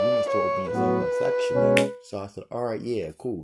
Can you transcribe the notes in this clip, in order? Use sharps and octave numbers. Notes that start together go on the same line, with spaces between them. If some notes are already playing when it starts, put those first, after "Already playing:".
Already playing: D5
C#5
A2 F#3 B3 F#4 B4
B2 G#3 C#4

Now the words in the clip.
You need to start opening yourself up sexually." So I said, "All right, yeah, cool,